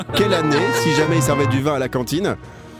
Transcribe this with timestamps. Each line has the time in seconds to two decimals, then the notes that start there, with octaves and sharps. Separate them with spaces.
0.09 A#2 A4
0.57 A#4
1.05 C3 C5
1.21 A#2
1.37 A2